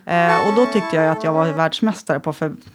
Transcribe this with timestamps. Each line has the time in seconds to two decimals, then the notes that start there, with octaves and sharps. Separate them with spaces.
0.10 F#4
0.27 A4 A5 C#6
0.46 C#4
0.63 A3
0.81 E4
0.98 A4
1.16 A3
1.33 C#4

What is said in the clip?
Eh, och då tyckte jag att jag var världsmästare på för